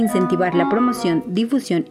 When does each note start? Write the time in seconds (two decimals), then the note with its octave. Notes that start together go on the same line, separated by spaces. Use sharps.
0.02 F5
0.09 B3 D#5
0.45 F4
0.52 C#4
0.58 F#4
0.71 B3 G#4
0.83 A#4
0.96 A#3 B4